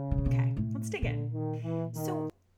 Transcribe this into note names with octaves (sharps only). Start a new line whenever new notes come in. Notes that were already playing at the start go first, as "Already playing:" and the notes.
Already playing: C#3
B2
C3
B2
A2
A#2 D3
D#3
E3
D#3